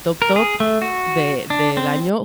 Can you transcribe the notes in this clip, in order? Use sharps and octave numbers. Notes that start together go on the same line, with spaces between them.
A#4
G#4
A3
F#4
D4
C4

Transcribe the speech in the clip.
top top de- del año